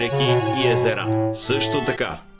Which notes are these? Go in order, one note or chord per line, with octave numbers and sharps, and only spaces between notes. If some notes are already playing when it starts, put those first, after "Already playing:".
Already playing: F#4 C#5 G#5
C#3
B2
A2
B2
A2
A2 F#4 A4 E5 A5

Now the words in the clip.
реки и езера. Също така,